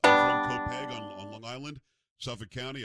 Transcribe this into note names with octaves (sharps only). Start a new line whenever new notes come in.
G3 B3 D4